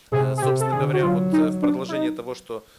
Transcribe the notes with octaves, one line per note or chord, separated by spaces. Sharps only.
C3 G#4
G#4
C3 G4
A4
D3 G#4
F#4
F#3 F4
D#4
D4
E4
D#4